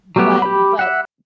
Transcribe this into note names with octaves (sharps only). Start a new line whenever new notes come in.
F#3 G3 A3 B3 G4
G4 B5
E5 F#5